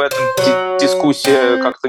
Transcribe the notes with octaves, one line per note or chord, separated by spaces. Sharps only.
C5
F#3
C4